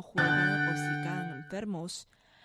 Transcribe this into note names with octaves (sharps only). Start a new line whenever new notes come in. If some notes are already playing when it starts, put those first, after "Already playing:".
D3 F#5 G5 F#6 G6 A6